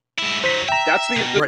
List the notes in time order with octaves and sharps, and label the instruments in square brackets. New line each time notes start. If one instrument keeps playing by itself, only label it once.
[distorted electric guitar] G#2 E4
[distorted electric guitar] D#3 F#3 [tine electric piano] C5 B6
[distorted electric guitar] E5 [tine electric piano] G5 A#5
[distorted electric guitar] C2 B2